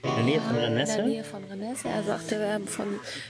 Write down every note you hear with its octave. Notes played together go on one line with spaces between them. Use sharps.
C#3 E3 G#3 A#3 F#4 G4
D3
E3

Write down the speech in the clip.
In der Nähe von Renesse? In der Nähe von Renesse. Er sagte, er von,